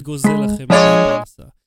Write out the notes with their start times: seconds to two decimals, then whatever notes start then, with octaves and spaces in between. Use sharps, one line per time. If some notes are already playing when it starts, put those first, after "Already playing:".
0.24 G#3 B5
0.70 F3 G#3 D4 C#5 D5